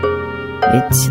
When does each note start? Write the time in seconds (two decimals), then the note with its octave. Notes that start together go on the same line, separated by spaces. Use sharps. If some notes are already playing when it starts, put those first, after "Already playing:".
0.03 G#4 C5
0.62 A4 C#5 F#5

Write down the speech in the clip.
Ведь